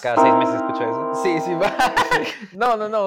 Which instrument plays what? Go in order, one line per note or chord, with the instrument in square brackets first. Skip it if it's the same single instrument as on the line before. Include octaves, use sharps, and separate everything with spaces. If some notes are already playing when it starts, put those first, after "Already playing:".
[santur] C4 D#4 E4 A#4